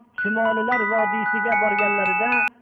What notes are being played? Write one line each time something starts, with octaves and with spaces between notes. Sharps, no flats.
F#6
B5
D#6 B6
G#5
F#6
G#5 C#7
D#6 E7
G#5 E7
F#6 D#7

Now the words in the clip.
chumolilar vodiysiga borganlarida